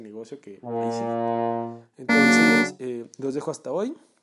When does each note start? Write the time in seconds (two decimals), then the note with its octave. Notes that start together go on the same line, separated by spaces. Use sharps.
0.64 A#2
2.09 C#3 F#3 A#3 D4